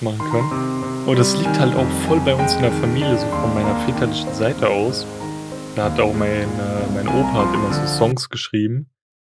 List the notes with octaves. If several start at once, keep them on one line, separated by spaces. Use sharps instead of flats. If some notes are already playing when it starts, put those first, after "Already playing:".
D#3 C6
A#5
C6
C3
C3
G3
D#3 G#5
F2
F2 G#5
G#3 G5
D#3
D4
D#2 C6
A#3 A#5
D#3
C4
G#2
G#3
D#3 A#5
C4
D#2
G#3
A#2
C2
C2 G#5
A#5
F3 C6
C6
D3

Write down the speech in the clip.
machen können. Aber das liegt halt auch voll bei uns in der Familie, so von meiner väterlichen Seite aus. Da hat auch mein, äh, mein Opa hat immer so Songs geschrieben.